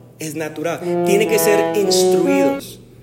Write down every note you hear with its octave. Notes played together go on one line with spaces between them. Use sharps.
F3
E3
F#3
C#4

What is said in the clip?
es natural. Tienen que ser instruidos.